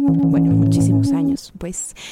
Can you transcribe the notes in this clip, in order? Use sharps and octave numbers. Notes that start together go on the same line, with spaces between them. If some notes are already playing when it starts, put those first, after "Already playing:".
Already playing: C#4
E3
E3
E3
A2
E3
A2